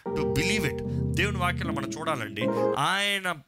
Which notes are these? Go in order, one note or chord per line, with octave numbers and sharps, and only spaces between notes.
E2 C3 G3 A#3 G4 A#4
E2 C3 G3 A#3
A#2 G#3 C#4 E4
A#2 G#3 C#4 E4 C5
A#4
G#4 C5